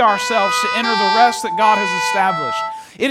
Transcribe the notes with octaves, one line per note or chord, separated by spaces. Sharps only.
B4
D#6
G4 A5
B4
E5